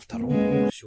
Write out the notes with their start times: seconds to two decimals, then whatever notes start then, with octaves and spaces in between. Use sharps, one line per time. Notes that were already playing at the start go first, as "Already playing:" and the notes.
0.13 A#3
0.21 B3
0.31 G#3 C#4
0.41 B3
0.51 C#4